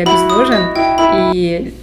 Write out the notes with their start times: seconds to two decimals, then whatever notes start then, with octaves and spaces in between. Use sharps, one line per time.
0.06 E4 F#4 B5
0.30 D#6
0.52 D#5
0.76 E4 G5
0.98 E4 B5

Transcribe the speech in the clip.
обезвожен, и